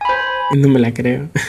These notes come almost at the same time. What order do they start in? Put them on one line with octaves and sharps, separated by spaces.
G#5 B5 C5